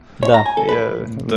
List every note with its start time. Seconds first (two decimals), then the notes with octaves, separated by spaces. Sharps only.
0.23 C#5
0.34 A#5
0.46 G#5
0.57 A4
0.69 B4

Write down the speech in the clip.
Да. Я... да.